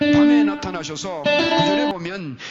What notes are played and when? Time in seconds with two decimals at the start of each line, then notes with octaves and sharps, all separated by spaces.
0.01 D4
1.26 D4
1.39 E4
1.52 D4